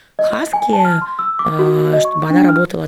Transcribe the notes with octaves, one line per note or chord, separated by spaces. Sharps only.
D#5
G#5
A5
F6
C6
E6
D6
F#4
D#5
C#6
D4
F6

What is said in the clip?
Хаски, чтобы она работала